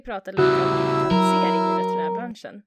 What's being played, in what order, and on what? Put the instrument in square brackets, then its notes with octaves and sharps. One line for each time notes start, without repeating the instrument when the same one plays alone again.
[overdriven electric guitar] C#3 G3 [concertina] E4 E6 [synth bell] F#4
[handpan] F#3 [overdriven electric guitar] A#4